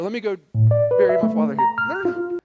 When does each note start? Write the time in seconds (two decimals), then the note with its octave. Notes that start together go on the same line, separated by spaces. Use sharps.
0.55 A2
0.71 D5
0.91 B4
1.09 E5
1.23 A3
1.59 A#5
1.78 F6
2.05 F4